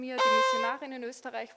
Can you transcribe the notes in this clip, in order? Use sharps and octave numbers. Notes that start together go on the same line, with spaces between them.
C5